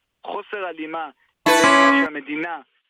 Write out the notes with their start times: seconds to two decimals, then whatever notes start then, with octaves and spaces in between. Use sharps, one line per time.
1.46 E4 B4 A5 C#6
1.64 C#4 C#5 C6 D6